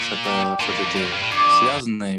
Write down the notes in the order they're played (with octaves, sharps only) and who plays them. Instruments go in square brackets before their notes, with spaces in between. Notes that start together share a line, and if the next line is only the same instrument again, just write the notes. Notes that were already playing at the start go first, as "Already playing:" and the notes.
Already playing: [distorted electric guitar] A#2
[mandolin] G4 A#4 D5
[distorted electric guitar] A#2 [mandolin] A#3 D4 F4 A#4
[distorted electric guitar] F2
G2
F2
[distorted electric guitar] G2 [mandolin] G4 D5 F5
[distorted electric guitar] F2
G2
A2
[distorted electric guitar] F2 [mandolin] D4 G4 D5